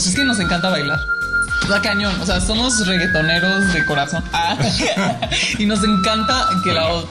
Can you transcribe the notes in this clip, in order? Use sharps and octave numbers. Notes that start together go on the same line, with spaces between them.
F#6
F6
F#6
G#6
G6
E6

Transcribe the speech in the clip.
sea, es que nos encanta bailar. Da cañón, o sea, somos reggaetoneros de corazón. Ah, y nos encanta que la,